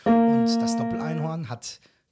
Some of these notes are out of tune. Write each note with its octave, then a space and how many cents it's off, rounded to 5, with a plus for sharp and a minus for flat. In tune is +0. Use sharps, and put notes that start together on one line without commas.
A#3 -20